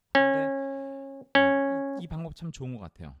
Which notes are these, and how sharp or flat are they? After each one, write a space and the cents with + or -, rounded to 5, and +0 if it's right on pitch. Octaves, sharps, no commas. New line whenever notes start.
C#4 -25
C#4 -10